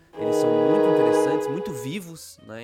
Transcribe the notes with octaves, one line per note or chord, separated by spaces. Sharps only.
D#3 G#4 B4